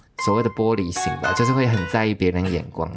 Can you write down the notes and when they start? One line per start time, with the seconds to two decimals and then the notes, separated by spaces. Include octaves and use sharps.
0.19 C6
0.96 F#4 G#5
1.23 C5 D#5 F#5 A5
1.37 C6
1.73 B4 A#5